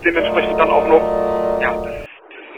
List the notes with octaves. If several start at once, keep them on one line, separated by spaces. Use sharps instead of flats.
F#3 A3 F4 A#4 D5 D#5